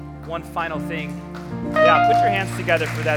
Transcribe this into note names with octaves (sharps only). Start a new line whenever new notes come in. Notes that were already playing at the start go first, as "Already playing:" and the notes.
D#5
D#6
F5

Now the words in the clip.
one final thing. Yeah, put your hands together for that.